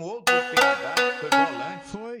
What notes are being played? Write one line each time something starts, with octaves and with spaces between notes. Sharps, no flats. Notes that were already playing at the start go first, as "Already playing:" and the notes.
B3
B3
C#4
B3
C#4